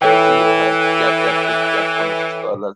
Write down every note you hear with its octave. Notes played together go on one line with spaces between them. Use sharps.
E3 A4 C#5 G5